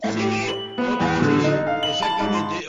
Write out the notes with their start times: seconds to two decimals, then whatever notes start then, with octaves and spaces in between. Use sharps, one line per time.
0.04 A2
0.19 G4
0.48 F#7
0.78 B3
1.00 E2
1.22 D3
1.44 D#4
1.67 F5
1.83 F#7
2.02 A5
2.20 G#2
2.34 C6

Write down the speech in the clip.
sí, exactamente.